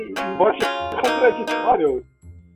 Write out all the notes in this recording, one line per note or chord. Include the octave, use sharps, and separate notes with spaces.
C#3 F#3 C#4 F4
C#3 F#3 C#4 F4
B2 A#3 D#4
B2 A#3 D#4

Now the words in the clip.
embora seja contraditório,